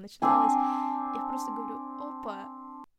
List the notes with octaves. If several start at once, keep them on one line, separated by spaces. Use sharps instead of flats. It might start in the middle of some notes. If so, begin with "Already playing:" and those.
C4 D4 G#5